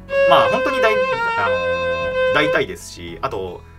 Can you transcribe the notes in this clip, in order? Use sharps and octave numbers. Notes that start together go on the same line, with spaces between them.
C#5
C5
A#4
C5
C5